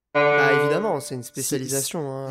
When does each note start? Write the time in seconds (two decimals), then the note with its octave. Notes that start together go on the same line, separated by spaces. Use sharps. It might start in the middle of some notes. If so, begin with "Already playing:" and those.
0.15 D3